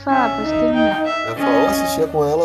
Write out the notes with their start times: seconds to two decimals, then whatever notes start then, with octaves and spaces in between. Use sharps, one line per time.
0.10 C#4 E5
0.42 D#4
0.74 G5
1.06 E5
1.38 C#4 D#5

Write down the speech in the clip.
falar, pode terminar. Eu ia falar, ou assistia com ela